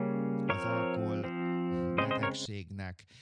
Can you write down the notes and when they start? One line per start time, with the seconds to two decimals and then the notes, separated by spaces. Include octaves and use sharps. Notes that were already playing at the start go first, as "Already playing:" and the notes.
Already playing: C#3 G3 A#3 C#4
0.49 F3 C4 A#4 C#5
1.24 F3 C4
1.98 C#3 G#3 C4 C5 D#5
2.11 C5 D#5
2.23 A#4 C#5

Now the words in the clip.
az alkohol betegségnek,